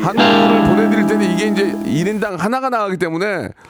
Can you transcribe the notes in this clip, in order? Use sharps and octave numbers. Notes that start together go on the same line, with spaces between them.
G#3 D4 E4 G4 F5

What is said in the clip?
한우를 보내드릴 텐데 이게 이제 1인당 하나가 나가기 때문에